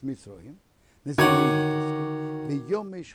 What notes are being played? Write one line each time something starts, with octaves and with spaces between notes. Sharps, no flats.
D3 D#3 F#4 C#5 F#5 D6 G#6